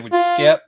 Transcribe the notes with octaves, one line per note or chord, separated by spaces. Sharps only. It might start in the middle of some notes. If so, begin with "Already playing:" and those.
F4